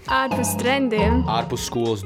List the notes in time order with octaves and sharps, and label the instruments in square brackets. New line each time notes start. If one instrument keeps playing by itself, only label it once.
[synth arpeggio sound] A#5
G2 F3 G#3 G#5
D#2 D3 F3 A#5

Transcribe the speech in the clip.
ārpus trendiem, ārpus skolas